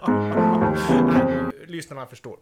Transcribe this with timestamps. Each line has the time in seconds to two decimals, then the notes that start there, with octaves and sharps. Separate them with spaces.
0.08 G#2
0.35 F3 A3
0.61 D#2
0.88 C#3 E3 G3 B3
1.15 F2